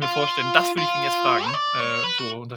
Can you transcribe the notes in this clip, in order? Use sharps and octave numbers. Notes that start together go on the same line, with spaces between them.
F4
F4
C#5
D5
C#5
B4
F#4